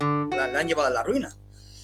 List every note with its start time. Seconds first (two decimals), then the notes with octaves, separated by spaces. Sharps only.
0.01 D3
0.32 F#4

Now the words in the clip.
la han llevado a la ruina.